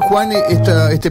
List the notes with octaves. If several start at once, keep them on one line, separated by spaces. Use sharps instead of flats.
G5
D#5
A2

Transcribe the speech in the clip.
Juan, esta, este